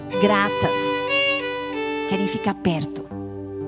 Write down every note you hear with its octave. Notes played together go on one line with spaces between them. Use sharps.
B4
B4
C#5
B4
A4